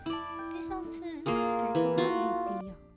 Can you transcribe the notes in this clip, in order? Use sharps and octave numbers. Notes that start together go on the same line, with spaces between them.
E4 D5
A#3 F4 G#4 A#4
E3
F4 F#4